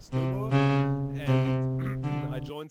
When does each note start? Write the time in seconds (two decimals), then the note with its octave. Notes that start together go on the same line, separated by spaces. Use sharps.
0.12 C3
0.51 C#3
1.26 C3
2.03 D3